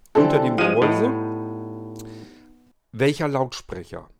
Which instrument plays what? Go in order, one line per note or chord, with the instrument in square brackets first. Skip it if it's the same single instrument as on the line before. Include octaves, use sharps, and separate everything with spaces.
[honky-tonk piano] D3 A4 [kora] E3 G3 C4
[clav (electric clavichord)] F3 G#3 [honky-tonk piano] D#7
[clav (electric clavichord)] A2 [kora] B3 D#4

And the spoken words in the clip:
unter dem Gehäuse welcher Lautsprecher.